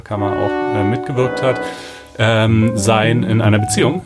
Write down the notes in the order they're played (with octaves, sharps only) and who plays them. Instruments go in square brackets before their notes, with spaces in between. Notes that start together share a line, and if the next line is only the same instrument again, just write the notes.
[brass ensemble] D4 F#4
A#1 A#2 B3 C#4 D#4 B4
[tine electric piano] F#2
C5
G3
D#3
F#3
A2
G#2
F#5
E3